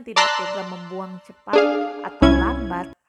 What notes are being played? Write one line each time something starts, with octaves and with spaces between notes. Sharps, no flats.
D5 A5 A#5 C6 E6 F#6
D4 G#4 F5
C2 C#4 E4 G#6